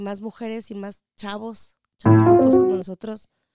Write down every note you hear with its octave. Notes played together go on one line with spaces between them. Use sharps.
A2
F4
C4
F#4